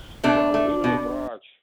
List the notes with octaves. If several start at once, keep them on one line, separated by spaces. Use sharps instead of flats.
B2 A3 D4
A3
B2